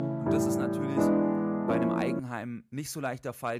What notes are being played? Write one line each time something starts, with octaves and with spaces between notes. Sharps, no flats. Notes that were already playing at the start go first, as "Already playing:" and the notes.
Already playing: C#3 E3 A3 C#4 E4
A2 E3 G3
E3 G#3 B3 D4
F3 A#3 C#4 E4